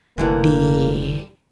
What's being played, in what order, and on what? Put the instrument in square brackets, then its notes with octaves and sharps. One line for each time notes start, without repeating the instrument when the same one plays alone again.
[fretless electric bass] F1 A3 [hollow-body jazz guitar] D3 E3 G3 [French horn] A#3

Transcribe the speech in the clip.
di